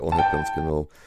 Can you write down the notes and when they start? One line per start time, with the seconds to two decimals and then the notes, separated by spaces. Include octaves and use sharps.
0.12 A5
0.18 G5